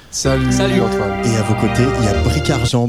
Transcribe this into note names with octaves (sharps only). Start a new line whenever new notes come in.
C2 G4
G3
C2 F5
G3
C2 D#5
A#2
A#2 D#5
A#2
D#2 F5
D#2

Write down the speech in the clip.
Salut, Salut. Antoine. Et à vos côtés, il y a Bric Argent.